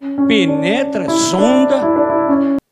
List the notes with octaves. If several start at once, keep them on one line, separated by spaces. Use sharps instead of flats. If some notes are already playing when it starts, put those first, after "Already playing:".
Already playing: C#4
C#4
D4
E4
D4
E4
D4
E4
C#4